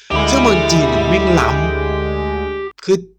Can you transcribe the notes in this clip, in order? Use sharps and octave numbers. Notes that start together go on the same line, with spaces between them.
D2 D3 G#3 E4 G4 B5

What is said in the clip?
ซึ่งเมืองจีนเนี่ยไม่งล้ำ คือ